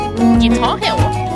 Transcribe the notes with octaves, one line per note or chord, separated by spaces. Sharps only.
A#3